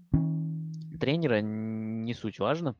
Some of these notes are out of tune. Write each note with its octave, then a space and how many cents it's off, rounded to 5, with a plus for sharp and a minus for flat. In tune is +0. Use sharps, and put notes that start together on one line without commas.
D#3 +40 C#4 -15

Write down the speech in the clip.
тренера, не суть важно.